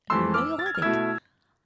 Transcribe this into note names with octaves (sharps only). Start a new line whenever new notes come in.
F2 E3 A3 C6 E6
D6 F6
A6
G#6
F6
B2 A3 E4 E6 G#6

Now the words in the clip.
לא יורדת.